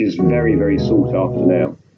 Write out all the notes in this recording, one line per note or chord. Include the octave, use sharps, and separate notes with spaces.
D#2 D#3 A3 F#4
G#4
C#2 B2 G#3
B2 F#3 A3 C#4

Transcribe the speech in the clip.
is very very sought after now,